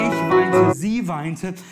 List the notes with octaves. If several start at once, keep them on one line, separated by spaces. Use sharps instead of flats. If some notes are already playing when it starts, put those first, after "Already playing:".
Already playing: E3 C#4 E4 E5
B4
F#4
A2 F#3 B3